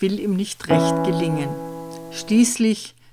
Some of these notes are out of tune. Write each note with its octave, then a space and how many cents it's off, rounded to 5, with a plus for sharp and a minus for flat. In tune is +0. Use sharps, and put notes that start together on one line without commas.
E3 +0 C#4 +0 E4 +0